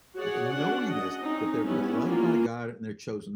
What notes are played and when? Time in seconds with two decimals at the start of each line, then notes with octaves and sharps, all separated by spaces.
0.17 F#4 G#4 C#5 D5 F#5
0.50 C#4 D4 F#4 F#5
0.89 D#5
1.21 C4 C#4 D#4
1.64 G3 B3 C#4 E4 G4
2.05 A#3 C#4 F4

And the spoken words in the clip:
knowing this, that they're beloved by God and they're chosen.